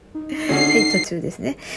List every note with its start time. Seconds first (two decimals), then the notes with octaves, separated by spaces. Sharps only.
0.15 D#4
0.49 D3 D#3 C#4 C7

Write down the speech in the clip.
はい途中ですね、